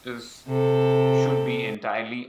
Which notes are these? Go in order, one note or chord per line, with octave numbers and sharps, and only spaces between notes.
C3 A4